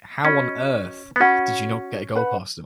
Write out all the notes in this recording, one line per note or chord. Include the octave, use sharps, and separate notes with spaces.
C#4 F#4 D#5 B5
B3
C#4 F#4 C#5 F#5 B5
B4 F#5 B5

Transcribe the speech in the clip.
How on earth did you not get a goal past them?